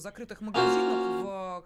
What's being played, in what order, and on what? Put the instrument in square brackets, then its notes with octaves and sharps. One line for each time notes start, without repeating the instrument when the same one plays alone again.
[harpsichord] A#3 C#4 F4 F#4 C5